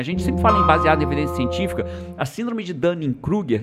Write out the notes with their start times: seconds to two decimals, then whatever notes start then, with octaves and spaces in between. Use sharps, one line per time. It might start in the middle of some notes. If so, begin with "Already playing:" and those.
0.12 E2 F3 F#3
0.49 C6 D#6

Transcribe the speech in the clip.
A gente sempre fala em baseado em evidência científica. A síndrome de Dunning-Kruger.